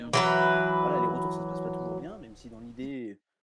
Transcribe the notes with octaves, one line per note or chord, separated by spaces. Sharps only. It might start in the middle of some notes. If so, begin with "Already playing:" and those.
E3 F#3 B4